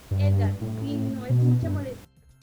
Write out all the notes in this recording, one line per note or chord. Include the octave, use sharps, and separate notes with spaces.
G2
A2
B2
G2